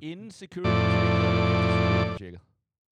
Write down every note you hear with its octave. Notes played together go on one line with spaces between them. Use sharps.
F2 A2 D5